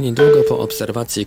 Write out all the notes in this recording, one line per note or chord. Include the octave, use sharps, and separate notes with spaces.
A4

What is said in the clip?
niedługo po obserwacji